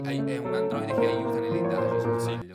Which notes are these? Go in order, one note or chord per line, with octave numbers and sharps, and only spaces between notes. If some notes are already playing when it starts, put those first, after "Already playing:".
Already playing: C#3
A3
F#3 A4
A2
C5
A2 A#4
A#3
F3 C5
C#5
A#2 C5
A#4
A#2 A#4